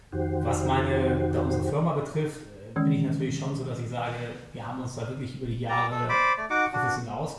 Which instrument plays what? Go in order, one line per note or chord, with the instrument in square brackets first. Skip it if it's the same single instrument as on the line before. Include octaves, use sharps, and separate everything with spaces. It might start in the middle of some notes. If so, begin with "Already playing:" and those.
[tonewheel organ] F2 D#3 F#4 G4 C5
[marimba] D#3 E3 G#3 C#4
[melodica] G3 D5 A#5
A4
C5 D5 B5 D6
A3 D5
D#4 F#4 F#5 D6
D4 F#4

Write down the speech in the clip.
Was meine oder unsere Firma betrifft, bin ich natürlich schon so, dass ich sage, wir haben uns da wirklich über die Jahre professionell